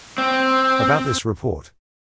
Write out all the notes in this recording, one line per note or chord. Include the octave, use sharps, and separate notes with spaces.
C4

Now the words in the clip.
About this report.